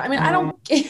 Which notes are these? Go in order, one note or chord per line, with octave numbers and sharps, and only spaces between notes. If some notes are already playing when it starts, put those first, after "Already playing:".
D#3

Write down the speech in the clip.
I mean i don't